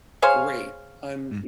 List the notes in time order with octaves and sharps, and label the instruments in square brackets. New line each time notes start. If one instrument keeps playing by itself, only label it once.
[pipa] G#4 C5 C#5 F5